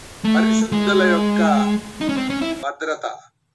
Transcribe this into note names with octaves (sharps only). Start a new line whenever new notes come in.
A3
G#3
D#4
C#4
C4
C#4
E4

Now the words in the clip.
పరిశుద్ధుల యొక్క భద్రత.